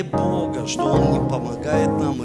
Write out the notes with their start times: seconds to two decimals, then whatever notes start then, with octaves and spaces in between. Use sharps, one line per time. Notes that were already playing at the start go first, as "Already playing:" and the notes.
0.13 F#2 C#3 G#3 C#4 D#4
0.79 F4
0.86 D#4
0.93 C2 C3 D#3 F#3 C#4
1.73 G#2 D#3 G#3 C#4